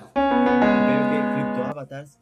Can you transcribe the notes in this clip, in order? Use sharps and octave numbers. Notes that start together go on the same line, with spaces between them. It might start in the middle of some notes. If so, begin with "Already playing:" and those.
C#4
B3
B3
G#3